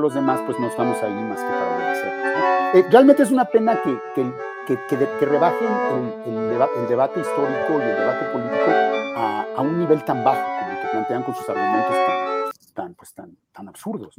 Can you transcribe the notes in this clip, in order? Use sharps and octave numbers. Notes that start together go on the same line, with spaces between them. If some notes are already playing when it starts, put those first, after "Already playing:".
E4 F#6
A3 E6
A3
B5
A3 A5
B3 G5
B3
G4
B3
C#4 F#5
G4
F#5
C#4 G5
G4
C#4 A5
B5
F#4 A5
C#4
C#4
A4
D4
D4
A4
F#4 C#5
A4
F#4
A4
G4 C#5
G4
G4
A3
A4
B3
A4
B3
A3
A3
A3
A4
C#5
A4 B4
D4
A3
A4
C#5
A3 B4
G4 C#5
D5
A3 C#5
G4 D5
C#4 E5
A3
C#4
A3 D5
E5
G4 F#5
C#4
D6
C#4
C#6
G4
A3
E4 A5
A3
G5
A3
G4 F#5
C#4 C#6
C#4 B5
A5
G4 G5
A4 F#5
A4
F#4
A4
F#4 A5
C#4 A5
F#4 C#6
C#4 D6
A4 E6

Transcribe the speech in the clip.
los demás pues no estamos ahí más que para obedecerlos. ¿no? Eh, realmente es una pena que, que, que, que rebajen el, el, debate histórico y el debate político a, a, un nivel tan bajo como el que plantean con sus argumentos tan, tan, pues, tan, tan absurdos.